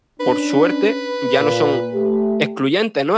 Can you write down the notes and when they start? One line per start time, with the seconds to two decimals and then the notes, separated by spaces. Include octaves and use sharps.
0.20 C#4 D4 B4
1.38 A#2
1.94 A3 G4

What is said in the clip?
por suerte, ya no son excluyentes, ¿no?